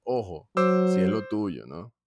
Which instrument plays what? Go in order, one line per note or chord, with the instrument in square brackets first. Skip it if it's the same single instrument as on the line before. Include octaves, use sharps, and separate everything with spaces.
[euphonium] F#3 [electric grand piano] C5 D6 E6